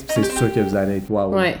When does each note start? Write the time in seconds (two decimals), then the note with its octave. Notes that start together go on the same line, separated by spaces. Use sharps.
0.09 D#4
0.16 C#4
0.23 G4
0.29 C4
0.36 G4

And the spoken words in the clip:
Puis c'est sûr que vous allez être wow, Ouais.